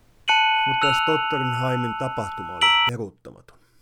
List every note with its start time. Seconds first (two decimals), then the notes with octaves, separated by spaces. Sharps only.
0.28 A5 F#6 C#7 D#7 F#7
0.82 E6 F#6 F7
2.61 A#5 E6 B6 D7 F#7